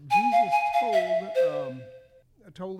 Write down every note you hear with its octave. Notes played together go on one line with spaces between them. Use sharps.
G#5
F5
G#5
F5
E5
C5